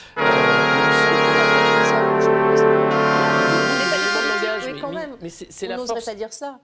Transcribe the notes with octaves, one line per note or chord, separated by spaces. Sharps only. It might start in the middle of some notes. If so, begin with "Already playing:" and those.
D3 F#3 A3 C4 G#4 A#4
G4 A4
F4 G4